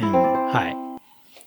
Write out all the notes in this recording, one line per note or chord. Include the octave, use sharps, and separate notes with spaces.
E4
C4
D5
C5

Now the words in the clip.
うんはい。